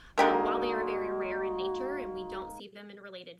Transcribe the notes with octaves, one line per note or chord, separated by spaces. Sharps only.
D3 G#3 A#3 D#4 F#4 G4 A#4